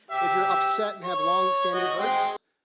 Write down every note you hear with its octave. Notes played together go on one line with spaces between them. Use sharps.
G4 E5
C#5
F#4 D#5
G#3 C5 G5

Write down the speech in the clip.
if you're upset and have long standing hurts,